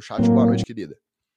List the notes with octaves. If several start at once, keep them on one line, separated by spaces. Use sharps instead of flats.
A2 F#3 A#3 C4